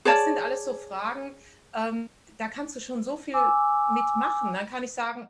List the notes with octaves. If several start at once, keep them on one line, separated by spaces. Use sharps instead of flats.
G#4 C#5 D5 A5
G#5 D6 E6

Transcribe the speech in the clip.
das sind alles so Fragen, ähm, da kannst du schon so viel mitmachen. Dann kann ich sagen,